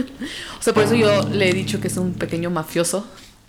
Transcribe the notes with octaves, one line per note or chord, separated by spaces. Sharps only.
A2 D3 G#3 A#3 D4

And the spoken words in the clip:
o sea, por eso yo le he dicho que es un pequeño mafioso